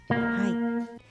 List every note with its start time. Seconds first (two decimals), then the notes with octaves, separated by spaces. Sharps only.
0.11 A#3